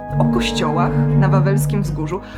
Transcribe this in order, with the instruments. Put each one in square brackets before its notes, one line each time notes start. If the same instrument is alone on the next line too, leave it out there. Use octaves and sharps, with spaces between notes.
[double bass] D3 A#3